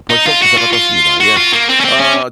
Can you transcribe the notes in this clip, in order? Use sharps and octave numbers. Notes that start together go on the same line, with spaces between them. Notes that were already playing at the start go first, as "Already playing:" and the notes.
D#4
F4
F#4
F4
F4
F#4
F4
A#3
C4
C#4
C4
C#4